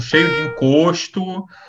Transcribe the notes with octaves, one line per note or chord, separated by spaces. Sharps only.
A#4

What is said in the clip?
cheio de encosto